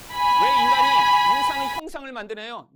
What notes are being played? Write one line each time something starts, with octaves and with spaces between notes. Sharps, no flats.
G#5 B5